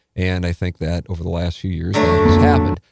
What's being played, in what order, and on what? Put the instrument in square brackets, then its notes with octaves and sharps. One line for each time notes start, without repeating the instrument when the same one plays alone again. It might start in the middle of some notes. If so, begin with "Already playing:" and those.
[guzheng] D3 F#3 A3
[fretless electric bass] F2 A#3